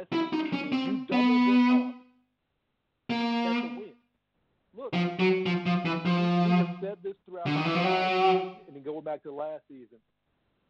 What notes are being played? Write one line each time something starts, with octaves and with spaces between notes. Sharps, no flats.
E4
D#4
C#4
C4
B3
A#3
F3
F#3
F3
F3
E3
F3
D3
D#3
E3
F3
F#3